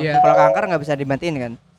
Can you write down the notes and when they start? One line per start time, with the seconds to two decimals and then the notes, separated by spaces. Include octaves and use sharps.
0.14 F#5
0.25 E5
0.34 C#5
0.44 E5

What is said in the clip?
Iya. kalau kanker nggak bisa dimatiin kan.